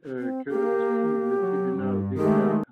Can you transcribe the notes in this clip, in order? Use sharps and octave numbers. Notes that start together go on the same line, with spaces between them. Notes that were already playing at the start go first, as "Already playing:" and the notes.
C4
A#3 G4
F#3
G2
D#3 G#3 A3 G4